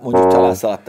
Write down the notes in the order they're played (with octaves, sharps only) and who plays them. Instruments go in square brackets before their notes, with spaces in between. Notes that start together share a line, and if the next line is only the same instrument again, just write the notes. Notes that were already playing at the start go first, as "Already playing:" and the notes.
[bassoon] F#2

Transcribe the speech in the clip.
mondjuk családsz alatt